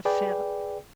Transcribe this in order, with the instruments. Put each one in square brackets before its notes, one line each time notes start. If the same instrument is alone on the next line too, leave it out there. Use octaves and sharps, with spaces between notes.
[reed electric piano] G#4 B4 D5 G5